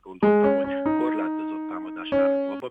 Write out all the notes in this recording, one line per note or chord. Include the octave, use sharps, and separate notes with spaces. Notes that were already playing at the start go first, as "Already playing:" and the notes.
G#3
C#4
C#4
D#4
C#4